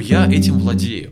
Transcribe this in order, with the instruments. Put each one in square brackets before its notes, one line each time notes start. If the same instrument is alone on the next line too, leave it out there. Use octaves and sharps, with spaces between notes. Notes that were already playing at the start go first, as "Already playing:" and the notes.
[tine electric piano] F#2 F#3 G3 C4